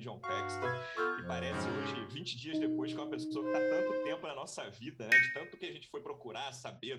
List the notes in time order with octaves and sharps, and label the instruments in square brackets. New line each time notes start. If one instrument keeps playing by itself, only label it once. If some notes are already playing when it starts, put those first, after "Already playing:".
[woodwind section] G2 F#4 F5 [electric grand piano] C#6
[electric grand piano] B4 E5 G#6
[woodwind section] B3 F4 A4 [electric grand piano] C#6 F6 G6
[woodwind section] F2 F3
[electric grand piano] G#2 C#3 F#3
[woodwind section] C#4 G4
[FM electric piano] D#4
[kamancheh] C5
[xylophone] G6 A6 A#6 C#7 D#7